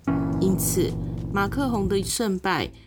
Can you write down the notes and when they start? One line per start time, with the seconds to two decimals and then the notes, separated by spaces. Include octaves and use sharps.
0.08 G1 A#2 E3 C#4